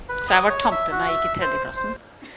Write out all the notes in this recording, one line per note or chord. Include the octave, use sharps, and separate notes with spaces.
B4
D#6
C#5
E5
F#4
E5
C5
C5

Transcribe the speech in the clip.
Så jeg var tante da jeg gikk i tredje klassen.